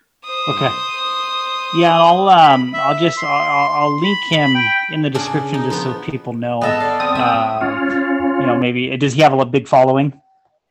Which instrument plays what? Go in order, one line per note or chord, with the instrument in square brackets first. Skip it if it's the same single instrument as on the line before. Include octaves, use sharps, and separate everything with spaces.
[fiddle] C5 D#6
[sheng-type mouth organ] B5
E5
C6
B5
G5
[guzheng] C#3 D4 G#4
D#4
F3 B3
[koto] B3 A4 E5 [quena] D#5
[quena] D5 [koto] F5
[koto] C4 [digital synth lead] D#6
[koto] E5 [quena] G5
[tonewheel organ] C#4 F4